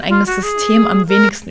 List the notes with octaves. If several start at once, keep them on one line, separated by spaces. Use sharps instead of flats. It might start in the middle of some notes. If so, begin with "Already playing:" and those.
F4
F#4
G#4
A#4